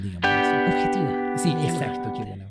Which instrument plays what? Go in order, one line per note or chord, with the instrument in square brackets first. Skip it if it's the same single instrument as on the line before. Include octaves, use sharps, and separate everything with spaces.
[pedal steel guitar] B3 D4 G4 G5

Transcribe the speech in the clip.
digámoslo así? Objetiva. Sí, exacto, qué buena,